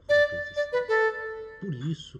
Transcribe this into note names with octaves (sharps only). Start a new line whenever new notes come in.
D5
D5
B4
A4